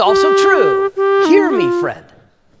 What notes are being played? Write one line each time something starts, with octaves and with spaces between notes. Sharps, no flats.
G4
G4
D#4
G4
F4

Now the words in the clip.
also true. Hear me, friend.